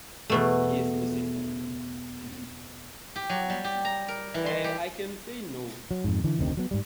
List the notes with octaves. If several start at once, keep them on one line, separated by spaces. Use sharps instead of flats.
E2 B2 A3
G4
F#3
G3
G4
A#5
A#4
E3
C6
G4
F#3
F2 G#2
D3 E3
F1 D2 D#3 C4
F#3 B3
G#2 G3